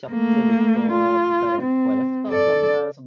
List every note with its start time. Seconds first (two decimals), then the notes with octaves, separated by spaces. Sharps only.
0.11 A3 A#3
0.92 F4
1.61 C4
2.30 A4 D5